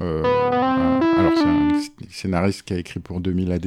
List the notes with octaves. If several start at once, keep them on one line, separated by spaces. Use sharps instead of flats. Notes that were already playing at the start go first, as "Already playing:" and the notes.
B3
B3
C4
E4
E4
D4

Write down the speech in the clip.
euh, alors, c'est un scénariste qui a écrit pour 2000 AD.